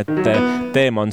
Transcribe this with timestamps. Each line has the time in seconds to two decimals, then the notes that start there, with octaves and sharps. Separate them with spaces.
0.08 D#3
0.17 F#3
0.25 E4
0.34 B3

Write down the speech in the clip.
et Demon